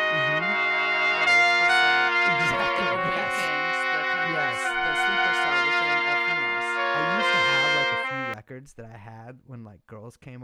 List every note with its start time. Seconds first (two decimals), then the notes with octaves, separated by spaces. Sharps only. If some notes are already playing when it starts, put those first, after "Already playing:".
Already playing: G#3 D#4 F#4 D#5
0.41 F5
1.25 A#3 F4 F5
1.68 F#5
2.10 F5
2.52 C#5
2.94 C4 F#4
3.79 F#5
4.63 A#3 F4 F#5
5.48 F5
6.33 A#3 F4
6.75 C#5
7.18 C5
8.02 C4